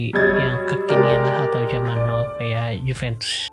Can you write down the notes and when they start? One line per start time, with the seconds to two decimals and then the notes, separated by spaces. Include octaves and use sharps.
0.13 F#3 G3 D#5 G#6 A6
0.89 G#3 G4 A#4 D5
1.96 D5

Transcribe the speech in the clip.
yang kekinian lah atau zaman now kayak Juventus.